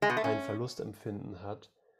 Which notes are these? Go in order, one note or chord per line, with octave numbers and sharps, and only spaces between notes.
G#3
B2
A3
C#4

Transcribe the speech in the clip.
kein Verlustempfinden hat,